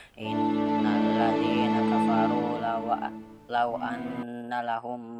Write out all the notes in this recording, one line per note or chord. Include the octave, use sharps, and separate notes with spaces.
A2 E3 A3 D4
C3 E3 B3